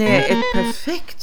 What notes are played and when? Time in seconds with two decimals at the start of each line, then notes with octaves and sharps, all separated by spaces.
0.06 B4
0.18 G#4
0.30 A#3
0.42 B4
0.54 A#3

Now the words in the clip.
är mm. ett perfekt